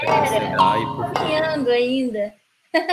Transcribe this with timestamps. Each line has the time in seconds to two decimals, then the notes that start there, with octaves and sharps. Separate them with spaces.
0.07 E2 G#2 C#3 A#3 G4 A4
0.59 A#5 C6
1.16 G#3 A#3